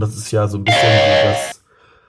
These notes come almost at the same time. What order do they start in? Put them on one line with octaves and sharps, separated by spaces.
F5 D#5 C#5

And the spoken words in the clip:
Das ist ja so ein bisschen wie das,